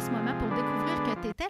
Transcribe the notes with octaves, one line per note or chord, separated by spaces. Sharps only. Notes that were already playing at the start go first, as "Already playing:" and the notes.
Already playing: C3 F3 G#3
D3 G#3 B3 D4
F3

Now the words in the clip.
ce moment pour découvrir que tu étais